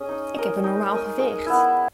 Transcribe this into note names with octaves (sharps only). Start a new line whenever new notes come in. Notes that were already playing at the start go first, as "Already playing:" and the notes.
Already playing: C#4 G#4 D#5
D#4
A#4 D#5
D#4
A#4 D#5
G#3
B3 E4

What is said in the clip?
ik heb een normaal gewicht.